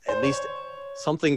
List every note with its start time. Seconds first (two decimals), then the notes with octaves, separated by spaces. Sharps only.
0.09 C5
0.23 C#5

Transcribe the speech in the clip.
at least something